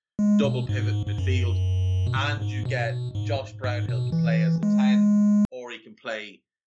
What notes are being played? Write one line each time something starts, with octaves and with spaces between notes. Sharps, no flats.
G#3
B2
G#2
G#2
F#2
B2
G#2
G#2
B2
G#2
G#2
B2
E3
G#3